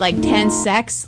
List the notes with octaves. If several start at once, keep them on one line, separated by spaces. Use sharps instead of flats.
A3
D#4
F4